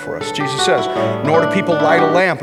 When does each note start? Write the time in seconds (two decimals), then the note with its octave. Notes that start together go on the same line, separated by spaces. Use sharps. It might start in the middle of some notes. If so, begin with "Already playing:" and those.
Already playing: D3 A3 B4 C#5
0.21 A4
0.40 G4
0.59 F#4
0.78 E4
0.96 A2 G3 C#4 E4
1.25 E4
1.34 D4
1.71 D4
1.80 E4
1.89 F#4
1.98 G4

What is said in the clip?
for us. Jesus says, Nor do people light a lamp